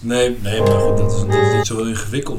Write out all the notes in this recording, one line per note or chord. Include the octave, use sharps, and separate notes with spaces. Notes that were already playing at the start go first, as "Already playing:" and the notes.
C3 D#3 G#3 C4
A2
A2 G3 G#4 A#6